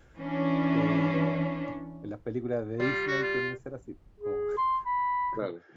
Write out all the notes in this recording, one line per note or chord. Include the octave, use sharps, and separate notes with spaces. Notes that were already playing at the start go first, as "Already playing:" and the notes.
E3 C#4 D4
G3 F4
F#4
F4
G#4
C6
B5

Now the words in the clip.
Eh, en las películas de Disney tiende a ser así, claro.